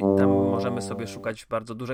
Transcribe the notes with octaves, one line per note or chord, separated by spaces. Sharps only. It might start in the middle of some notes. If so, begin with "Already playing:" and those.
Already playing: G2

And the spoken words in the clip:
tam możemy sobie szukać bardzo dużo.